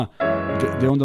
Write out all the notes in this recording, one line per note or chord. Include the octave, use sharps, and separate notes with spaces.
F#2 E3 G#3 C#4 C#5 E5
F#2 E3 G#3 C#4